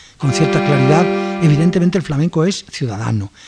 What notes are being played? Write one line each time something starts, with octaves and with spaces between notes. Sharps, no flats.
G3 F4 G4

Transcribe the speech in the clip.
con cierta claridad, evidentemente el flamenco es ciudadano.